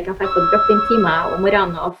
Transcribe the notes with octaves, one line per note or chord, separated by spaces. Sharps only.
C#5 E6